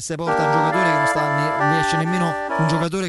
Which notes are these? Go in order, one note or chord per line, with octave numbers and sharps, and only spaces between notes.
A#3 D4 G4 A#4
E4 A4 D5 F5
E4 A4 D5 F5
D4 G4 D5
D4 G4 D5
C#4 E4 A#4 D5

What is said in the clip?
si porta un giocatore che non sta ne, riesce nemmeno un giocatore